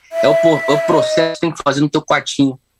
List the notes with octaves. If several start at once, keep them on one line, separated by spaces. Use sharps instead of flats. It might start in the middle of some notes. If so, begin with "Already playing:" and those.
E5
D#5